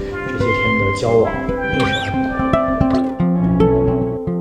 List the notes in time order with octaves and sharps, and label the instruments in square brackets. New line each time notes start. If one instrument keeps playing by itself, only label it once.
[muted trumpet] F4
C6
E4
G5
D5
[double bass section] B1 F2 E3 C#4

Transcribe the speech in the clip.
这些天的交往，那个时候还挺快乐。